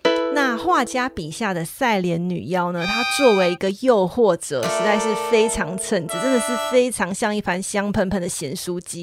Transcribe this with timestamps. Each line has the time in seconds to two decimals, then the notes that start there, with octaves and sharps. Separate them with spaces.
0.05 E4 A4 B4
2.79 G5 D#6
4.63 A3 F4 A4 A#4 D5
6.10 D4 E5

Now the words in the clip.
那画家笔下的赛莲女妖呢？她作为一个诱惑者，实在是非常称职，真的是非常像一盘香喷喷的咸酥鸡。